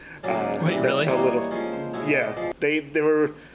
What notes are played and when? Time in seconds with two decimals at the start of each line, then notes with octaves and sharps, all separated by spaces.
0.23 C#3 F#3 A#3 C#4 D5
0.66 C3 E3 G3
1.09 E3 G3 A#3 D#4 C#5
1.23 C#5
1.37 C#5
1.51 F3 G#3 C#4 C#5
1.73 C5
1.93 B2 G#3 B3 E4 C#5
2.08 D#5
2.22 D5
2.36 F3 G#3